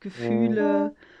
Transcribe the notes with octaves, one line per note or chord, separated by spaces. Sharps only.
A#2
D4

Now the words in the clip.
Gefühle